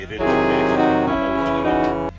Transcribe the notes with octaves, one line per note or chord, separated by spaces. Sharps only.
C3 D#3 F#3 E4 G#4
D#4 F#4
C#4 E4
C#3 E3
D#4 F#4